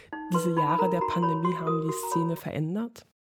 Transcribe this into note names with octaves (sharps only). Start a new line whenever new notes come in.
D#4
B4 C6
D#4 B5
B5
A#4 A#5
F#4 A#5
C6
C#5 B5
F#4 C6
A#4 D#6
F#4
A#5
C#5 B5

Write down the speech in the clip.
diese Jahre der Pandemie haben die Szene verändert?